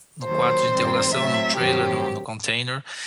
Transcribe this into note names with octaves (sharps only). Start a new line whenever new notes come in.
D#2 D#3 F#3 C5
G2 D#3 G3 C4
A2 F#3 A3 C4 E5
G2 D#3 F#3 C4 G4